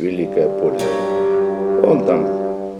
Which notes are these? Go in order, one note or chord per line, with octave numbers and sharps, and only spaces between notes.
G2
F#3 G4 A#4